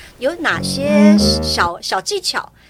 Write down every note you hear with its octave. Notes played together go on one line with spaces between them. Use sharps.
F#1
G#3
D#2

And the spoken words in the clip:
有哪些小小技巧